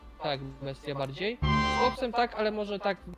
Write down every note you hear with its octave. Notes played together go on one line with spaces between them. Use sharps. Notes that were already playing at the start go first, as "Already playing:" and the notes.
D2 C4 G4 C6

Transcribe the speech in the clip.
tak, bestia bardziej. Z chłopcem tak, ale może tak